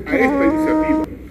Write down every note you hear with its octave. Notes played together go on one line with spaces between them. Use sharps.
C#4
C4
D4
C#4
D#4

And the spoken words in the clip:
a esta iniciativa